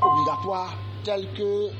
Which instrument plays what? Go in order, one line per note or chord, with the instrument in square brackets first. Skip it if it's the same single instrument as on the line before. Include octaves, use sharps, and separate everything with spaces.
[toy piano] F#5 C6